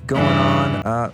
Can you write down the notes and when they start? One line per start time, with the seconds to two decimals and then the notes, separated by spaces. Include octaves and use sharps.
0.15 G2 E3